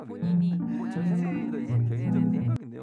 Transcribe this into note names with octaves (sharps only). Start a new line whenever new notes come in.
F3
A#3 D4
F3
A#3 D4
A#2
F3 G#3 B3
A#2